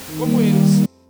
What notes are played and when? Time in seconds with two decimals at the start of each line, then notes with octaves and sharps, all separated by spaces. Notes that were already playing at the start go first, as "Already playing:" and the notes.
0.08 D#3
0.26 G3 A#3